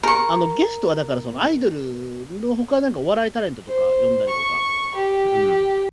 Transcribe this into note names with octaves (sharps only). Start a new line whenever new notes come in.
A#4 C#6
C5
C#6
G4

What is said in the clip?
あの、ゲストはだからそのアイドルのほかなんかお笑いタレントとか呼んだりとか、うん。